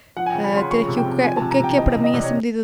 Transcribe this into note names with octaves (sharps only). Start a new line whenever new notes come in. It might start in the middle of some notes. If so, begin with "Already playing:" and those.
F3 F#5
G#5
C#3 G5
B5
C#3 C6
F3 C#6
C3
G5
C3
F3 G#5
C3 A5
A#5
C3 G5
E3 D#5
C3
D#5
C3 D5
C#5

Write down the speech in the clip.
Uh, ter aqui o que, é, o que é que é para mim essa medida